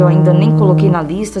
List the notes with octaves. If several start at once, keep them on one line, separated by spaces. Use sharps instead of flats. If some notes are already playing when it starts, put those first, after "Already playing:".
Already playing: D#3